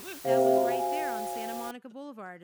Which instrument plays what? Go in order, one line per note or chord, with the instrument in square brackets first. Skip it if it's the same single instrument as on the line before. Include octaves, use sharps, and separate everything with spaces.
[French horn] C3 [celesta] F5
[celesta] C5
F#4
G#5